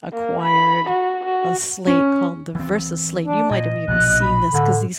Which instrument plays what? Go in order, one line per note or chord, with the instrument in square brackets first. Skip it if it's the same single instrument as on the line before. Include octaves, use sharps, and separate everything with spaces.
[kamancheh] A#3
B5
F#4
F#4
[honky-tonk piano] C#4
[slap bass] E3 C4
[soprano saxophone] D4
[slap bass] A#2 [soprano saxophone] D#5
[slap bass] A#1 B2 F3 [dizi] F#6
[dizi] B5
[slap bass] A2 [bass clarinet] D3